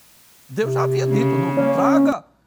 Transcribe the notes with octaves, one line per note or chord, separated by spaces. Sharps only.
C3
C#3
A#3 C#4